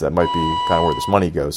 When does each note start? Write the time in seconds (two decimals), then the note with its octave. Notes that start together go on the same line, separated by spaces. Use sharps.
0.22 B5